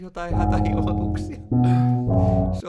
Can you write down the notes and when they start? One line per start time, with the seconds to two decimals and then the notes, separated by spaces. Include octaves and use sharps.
0.31 F1 G#2
1.51 B2
2.07 A1 F#2